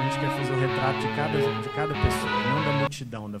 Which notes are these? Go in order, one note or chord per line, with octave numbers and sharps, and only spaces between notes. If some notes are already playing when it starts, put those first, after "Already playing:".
Already playing: C#3 D#4
F#4
A2
A4
G#4
G#4
G#2 F#4
A2
G#2 B4
A2 C#5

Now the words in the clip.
gente quer fazer o retrato de cada, de cada pessoa e não da multidão da